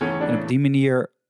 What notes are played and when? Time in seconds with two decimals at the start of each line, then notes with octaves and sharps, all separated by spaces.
0.01 E2 C#3 E3 A3 C#4
0.21 D4